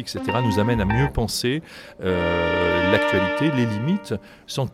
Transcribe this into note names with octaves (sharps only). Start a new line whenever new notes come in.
C4
A#5
C2
A#4 G5 A5
D4 A#4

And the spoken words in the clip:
etc., nous amène à mieux penser euh, l'actualité, les limites, sans